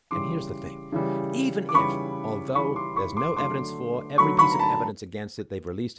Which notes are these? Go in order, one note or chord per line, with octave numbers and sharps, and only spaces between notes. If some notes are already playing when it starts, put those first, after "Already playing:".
C#3 E3 G3 C6 D6
C#3 E3 G3
D6
C#3 E3 G3 B5 C#6
C#3 E3 G3 B5 C#6
C6 D6
B5 C#6
C6 D6
D3 F#3 A3 C6 D6
D3 F#3 A3 B5 C#6
B5 C#6
A#5
A5 B5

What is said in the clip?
And here's the thing even if, although there's no evidence for every piece of evidence against it, they've released